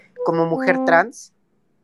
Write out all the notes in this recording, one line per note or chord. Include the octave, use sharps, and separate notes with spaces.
B4
C4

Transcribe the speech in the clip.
como mujer trans.